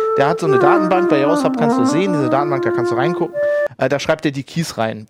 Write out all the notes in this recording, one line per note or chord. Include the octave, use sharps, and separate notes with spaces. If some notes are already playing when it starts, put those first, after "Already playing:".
Already playing: A4
G4
F4
D#4
F4
D#4
D4
C4
A#3
C4
D4
D4
D#4
F4
D5